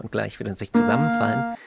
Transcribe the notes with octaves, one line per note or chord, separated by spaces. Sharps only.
A#3 F5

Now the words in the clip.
und gleich wieder in sich zusammenfallen,